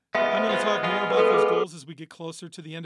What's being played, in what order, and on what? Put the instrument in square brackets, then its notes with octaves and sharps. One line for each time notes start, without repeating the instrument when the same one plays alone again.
[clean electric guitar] G#3 B3 F4 [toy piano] E5
[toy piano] C5
[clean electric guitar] G#3 B3 F4
G#3 B3 F4
[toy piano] B4
[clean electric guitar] G#3 B3 F4 [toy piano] A4
[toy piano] G#4